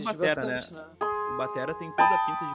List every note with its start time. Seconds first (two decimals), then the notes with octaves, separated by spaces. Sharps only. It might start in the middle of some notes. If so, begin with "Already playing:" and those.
1.01 G#4 C6
1.98 G5 A5 B5 D#6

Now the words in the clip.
Batera, né? bastante, né? O Batera tem toda a pinta de